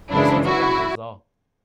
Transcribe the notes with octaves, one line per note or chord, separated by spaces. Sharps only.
F#2 C#3 E3 G#3 D4 E4
E4 F#4